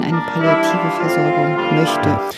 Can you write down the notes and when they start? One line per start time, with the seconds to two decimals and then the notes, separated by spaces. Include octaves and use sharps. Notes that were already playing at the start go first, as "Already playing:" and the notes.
Already playing: A#2 G3 D4
0.11 A#4 D5
0.40 E3 G3 D4 E4
0.69 F4
0.98 A2 F3 C4 F4
1.56 G2 D3 G3 A#3 D4 F4
1.85 E4 G4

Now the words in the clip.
eine palliative Versorgung möchte.